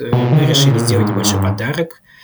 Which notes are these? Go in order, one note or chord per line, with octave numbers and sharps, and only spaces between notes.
B2
D#3
C#3
A#2
G#2
G2
G#2
G2